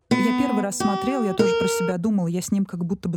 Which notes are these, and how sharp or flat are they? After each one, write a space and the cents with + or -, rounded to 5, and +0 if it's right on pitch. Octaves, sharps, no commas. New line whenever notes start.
B3 +20
G4 -40
A#4 -15